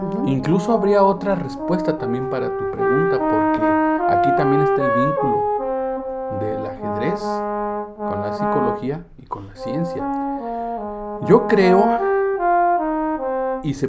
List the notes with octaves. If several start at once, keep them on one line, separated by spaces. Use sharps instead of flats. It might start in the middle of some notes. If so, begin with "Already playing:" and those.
Already playing: G3
G#3
C#4
D#4
G4
G4
D#4
D#4
F4
G4
C#5
G#4
C4
C4
G#3
G#3
G#3
G#3
C4
C#4
A#3
G#3
G#3
A#3
G4
F4
D#4
C4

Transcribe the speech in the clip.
incluso habría otra respuesta también para tu pregunta, porque aquí también está el vínculo del ajedrez con la psicología y con la ciencia. Yo creo, y se